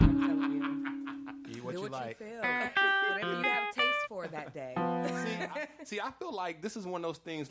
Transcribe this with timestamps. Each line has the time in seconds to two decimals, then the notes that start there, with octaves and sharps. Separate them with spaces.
0.01 C#4 D#4
2.44 B3
2.77 G4
3.22 F3
3.44 G#4
3.79 D5
4.76 F3 B3